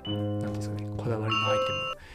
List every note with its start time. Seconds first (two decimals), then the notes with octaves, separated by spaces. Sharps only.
0.05 G#2 F#7
1.28 C#6 E6 F7
1.46 C5